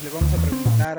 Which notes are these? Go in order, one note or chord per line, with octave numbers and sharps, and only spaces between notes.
D2
E2
C4
A2